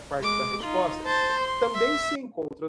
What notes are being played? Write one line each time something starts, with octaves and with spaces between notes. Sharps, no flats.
G#3 D6
D#4 F4
C5 A5
C6
E5